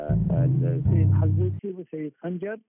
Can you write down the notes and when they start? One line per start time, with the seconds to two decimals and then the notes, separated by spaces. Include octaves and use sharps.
0.09 A1 D3 F#3
0.36 C3 D#3
0.85 G2 C3 D#3